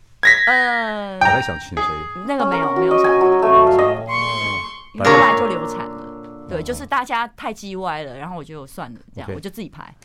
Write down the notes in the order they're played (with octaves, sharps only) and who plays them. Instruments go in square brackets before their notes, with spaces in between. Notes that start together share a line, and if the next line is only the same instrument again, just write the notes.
[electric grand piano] G#6 A#6 B6
[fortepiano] G5 A#5
G#4
[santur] C#4
A#4
F#5
F#4
D#5
G#5
F#3
A3
A5
F5
D#5
[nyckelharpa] C6 C#6
[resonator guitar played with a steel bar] A#2 D3 A#4 C#5 A#5